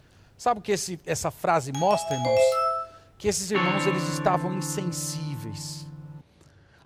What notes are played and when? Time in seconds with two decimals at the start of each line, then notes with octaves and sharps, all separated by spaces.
1.75 G#5
1.91 E5
2.11 G#5
2.25 C5
2.37 E5
2.52 E6
3.54 D3 E3 C4 D4 C#5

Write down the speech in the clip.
Sabe o que esse, essa frase mostra, irmãos? Que esses irmãos eles estavam insensíveis